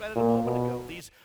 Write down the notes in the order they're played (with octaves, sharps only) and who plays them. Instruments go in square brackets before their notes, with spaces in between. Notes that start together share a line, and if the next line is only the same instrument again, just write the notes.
[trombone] A#2
B2